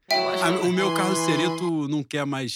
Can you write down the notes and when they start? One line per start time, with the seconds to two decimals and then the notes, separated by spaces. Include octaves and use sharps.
0.11 F#3 E4 E5 G5
0.78 E3 G#5 B5 C6